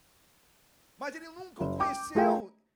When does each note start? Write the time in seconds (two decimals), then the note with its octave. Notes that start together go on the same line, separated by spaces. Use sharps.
1.60 F#1
1.80 G5 D6
2.15 A3 F4 G#4 A#4 F5 G5